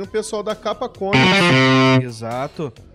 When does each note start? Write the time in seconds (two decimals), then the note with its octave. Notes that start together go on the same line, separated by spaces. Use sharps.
1.14 C3
1.23 F#3
1.32 G3
1.41 F3
1.50 C3